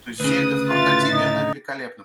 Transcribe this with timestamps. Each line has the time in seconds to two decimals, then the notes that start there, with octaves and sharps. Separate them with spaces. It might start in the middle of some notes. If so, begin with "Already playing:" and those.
0.20 D2 C#3 B4 D#6
0.69 A2 F4 E5 A6
1.12 D#4